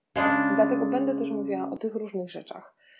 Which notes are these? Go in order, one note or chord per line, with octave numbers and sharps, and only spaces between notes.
C#3 G#3 D4